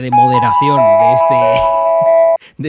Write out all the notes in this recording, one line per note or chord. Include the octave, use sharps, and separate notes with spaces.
G#5
B5
B5
E5
G#5
B5
C#5
B5
E5
E5